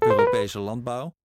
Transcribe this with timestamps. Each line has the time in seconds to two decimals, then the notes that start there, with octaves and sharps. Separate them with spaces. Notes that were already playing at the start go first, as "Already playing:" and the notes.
0.02 A4
0.10 C5
0.19 A#4
0.27 B4